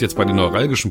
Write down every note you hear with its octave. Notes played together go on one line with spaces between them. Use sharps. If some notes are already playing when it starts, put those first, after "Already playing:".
Already playing: E3
G#3 C4 E4 F4 G4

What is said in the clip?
jetzt bei den neuralgischen